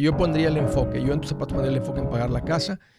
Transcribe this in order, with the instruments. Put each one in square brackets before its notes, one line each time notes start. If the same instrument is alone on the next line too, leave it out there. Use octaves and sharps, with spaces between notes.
[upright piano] G#1 [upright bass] D#3
[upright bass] C#3
[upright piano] G#2 F#3 D#4
[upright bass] A#2
[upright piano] F#1 [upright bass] C#3
[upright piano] F#2 F#3 D#4 [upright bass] A#2
[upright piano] C#2 [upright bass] C#3
[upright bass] D#3
[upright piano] C#3 F#3 C#4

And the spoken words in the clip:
Yo pondría el enfoque. Yo en tus zapatos pondría el enfoque en pagar la casa